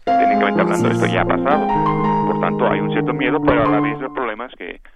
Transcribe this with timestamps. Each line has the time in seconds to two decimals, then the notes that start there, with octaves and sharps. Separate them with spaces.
0.07 C4 F5
0.31 G#3
0.55 F3
0.79 A#2
1.02 F3
1.27 C4
1.50 G#3 G5
1.69 A#5
1.75 D#3
1.86 C6
1.98 G#3
2.04 A#5
2.22 D#3
2.46 G#3
2.70 D#3
2.93 D3
3.18 D3
3.42 D3
3.65 D3 C6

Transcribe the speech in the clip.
Técnicamente hablando, esto ya ha pasado. Por tanto, hay un cierto miedo, pero a la vez el problema es que